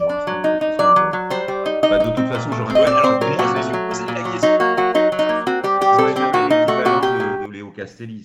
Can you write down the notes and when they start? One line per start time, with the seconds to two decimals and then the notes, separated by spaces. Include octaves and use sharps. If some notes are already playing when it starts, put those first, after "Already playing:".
Already playing: D5
0.09 D4
0.27 F#3
0.44 D#4
0.61 D#4
0.79 F#3 D5
0.96 F#3
1.13 F#3
1.30 G3 C5
1.48 G3
1.66 D#4
1.83 D#4 D#5
2.00 D#4
2.17 C4
2.35 A#2
2.52 A3
2.70 C4
2.75 D#5
2.87 C4 D5
3.03 C4 C5
3.21 F#3 A#4
3.39 A#2 F#4
3.56 A3
3.73 F#3
3.91 A#2
4.08 A#2
4.25 F#3
4.43 F#3 D#4
4.60 A#3 F#4
4.77 F#3 F#4
4.94 F#3 D#4
5.12 F#3
5.19 D#4
5.29 A#3
5.47 C4 F#4
5.64 G3 G4
5.81 G3 G4
5.98 C4 A4
6.16 C4 G4
6.33 A#2 F#4
6.50 A#2 D#4
6.68 A3 F#4
6.85 A#2 F#4
7.02 A#2 G4
7.20 A#2